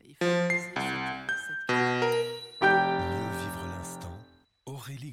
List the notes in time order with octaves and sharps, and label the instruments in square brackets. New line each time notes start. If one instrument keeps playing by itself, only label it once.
[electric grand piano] F3
C7
C2
G6
B2
A#4
[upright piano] F1 G4 G5 G6